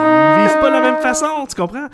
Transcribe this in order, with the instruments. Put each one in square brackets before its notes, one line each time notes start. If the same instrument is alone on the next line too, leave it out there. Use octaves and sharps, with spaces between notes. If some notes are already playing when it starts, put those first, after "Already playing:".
Already playing: [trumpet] D#4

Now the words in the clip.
ils vivent pas de la même façon, tu comprends?